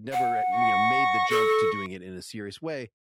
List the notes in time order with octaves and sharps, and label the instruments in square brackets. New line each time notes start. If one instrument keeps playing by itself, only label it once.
[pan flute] F#5
[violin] C#6 A#6
[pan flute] A4